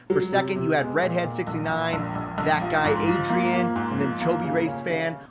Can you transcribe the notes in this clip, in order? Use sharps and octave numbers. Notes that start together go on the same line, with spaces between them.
F#3
C3
C3
G#3
A#2
A#2
A#1
A#2
A#1
A#1
A#1
F3
G#2
F3
A#3
A#3
G#2
F3
A#3
C#3
C#4
C#3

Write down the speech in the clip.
For second, you had Redhead 69, that guy Adrian, and then Chobi Race Fan.